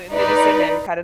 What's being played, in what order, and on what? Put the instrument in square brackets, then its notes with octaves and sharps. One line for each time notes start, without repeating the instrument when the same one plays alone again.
[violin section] D#4 B4 D5